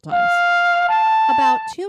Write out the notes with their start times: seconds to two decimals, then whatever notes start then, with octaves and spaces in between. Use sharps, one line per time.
0.12 F5
0.89 A5